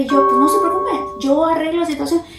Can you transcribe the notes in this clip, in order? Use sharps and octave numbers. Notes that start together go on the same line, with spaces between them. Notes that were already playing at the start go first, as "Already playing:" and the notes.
G4 D5 C#6 G6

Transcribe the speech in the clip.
Y yo, pues no se preocupen, yo arreglo la situación.